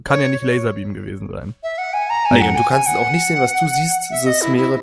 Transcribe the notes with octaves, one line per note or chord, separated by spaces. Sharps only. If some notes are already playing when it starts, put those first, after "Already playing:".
C#5
E5
F#5
G#5
A#5
G#5
F#5
G#5
G#5
F#5
E5
D#5
E4
E4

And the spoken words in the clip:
kann ja nicht Laserbeam gewesen sein. Nee, und du kannst es auch nicht sehen, was du siehst, ist mehrere